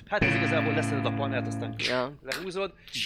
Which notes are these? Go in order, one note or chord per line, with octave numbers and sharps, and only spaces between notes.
A2 C#3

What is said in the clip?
Hát ez igazából leszeded a panelt, aztán Ja. lehúzod,